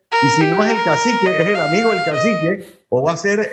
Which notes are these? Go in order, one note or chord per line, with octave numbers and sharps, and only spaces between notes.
A#4
G4
A#4
D#5
F5
D#5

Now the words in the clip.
Y si no es el cacique, es el amigo del cacique, o va a ser